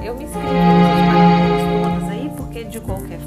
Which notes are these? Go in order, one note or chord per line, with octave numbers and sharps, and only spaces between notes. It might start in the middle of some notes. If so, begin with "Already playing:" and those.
F3 G#4